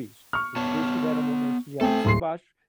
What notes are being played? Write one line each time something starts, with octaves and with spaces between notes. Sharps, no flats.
C#6 F6
B3 C#5 A5
A3 C4 A4 G5 G#5
D1 C6 C7